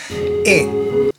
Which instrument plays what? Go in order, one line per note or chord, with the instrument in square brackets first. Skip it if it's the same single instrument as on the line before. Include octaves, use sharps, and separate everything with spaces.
[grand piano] F1 F2 D3 F#3 [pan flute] G#4
[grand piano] G#2 F#3 C#4 F#4
C#3 F#3 B3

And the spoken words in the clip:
E